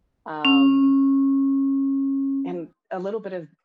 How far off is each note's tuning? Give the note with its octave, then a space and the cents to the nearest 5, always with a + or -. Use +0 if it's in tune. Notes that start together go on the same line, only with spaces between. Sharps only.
C#4 -25